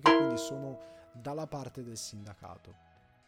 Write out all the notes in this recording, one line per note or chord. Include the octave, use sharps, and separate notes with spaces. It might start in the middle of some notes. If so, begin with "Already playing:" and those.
E4 A#4 C6